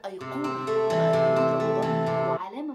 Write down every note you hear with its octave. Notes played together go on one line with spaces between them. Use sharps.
C3
C4
A3
E3
C3
C4
A3
E3
C3